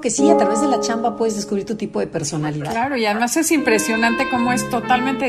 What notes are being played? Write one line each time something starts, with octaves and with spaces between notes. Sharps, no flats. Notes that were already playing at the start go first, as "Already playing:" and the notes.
G#3 C#4 D4 G#4
D4 D#4 B4 C5
F4
C#3 G#3
A3 A#3 A4